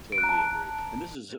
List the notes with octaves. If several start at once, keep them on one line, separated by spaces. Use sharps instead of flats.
D7
F#6
A#5
A5